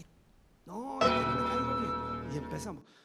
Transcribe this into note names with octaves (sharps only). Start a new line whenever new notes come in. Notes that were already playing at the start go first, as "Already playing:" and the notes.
D#1 A#2 B4 E5 E6